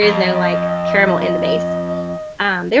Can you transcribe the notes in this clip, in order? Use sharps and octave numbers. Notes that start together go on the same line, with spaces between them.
F2 D#5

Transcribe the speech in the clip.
is no like caramel in the base. Um, they